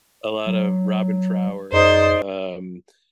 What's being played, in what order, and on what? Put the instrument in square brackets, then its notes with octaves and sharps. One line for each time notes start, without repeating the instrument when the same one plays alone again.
[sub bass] F#3
[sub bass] F#2 [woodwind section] D#4 G#4 D5 [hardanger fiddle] C5